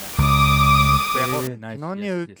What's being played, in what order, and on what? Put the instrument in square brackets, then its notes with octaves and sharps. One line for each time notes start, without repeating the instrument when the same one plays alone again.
[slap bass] C#2 [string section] D6 D#6